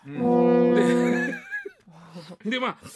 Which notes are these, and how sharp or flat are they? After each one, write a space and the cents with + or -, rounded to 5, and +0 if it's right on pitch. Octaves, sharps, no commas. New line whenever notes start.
F3 +0 B3 -25